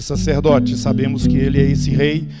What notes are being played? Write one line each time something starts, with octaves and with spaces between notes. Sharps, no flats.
G#1 G#2 F#3
A2 G#3 B3
A2 G#3 B3
G#1 F#2 D3 F#3 B3
G#1 F#2 D3 F#3 B3
D3 A3 D4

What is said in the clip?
sacerdote. Sabemos que ele é esse rei